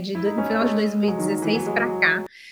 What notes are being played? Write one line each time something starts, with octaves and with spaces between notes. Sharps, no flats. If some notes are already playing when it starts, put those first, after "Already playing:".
E4
D#4
C#4
A3
G#3
G#3
F#3
D#3
E3
F#3
G#3
F#3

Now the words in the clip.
De, no final de 2016 para cá.